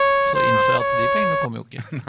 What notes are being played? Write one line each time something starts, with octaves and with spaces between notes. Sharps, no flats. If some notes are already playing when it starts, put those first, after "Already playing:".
Already playing: C#5
C5
C#5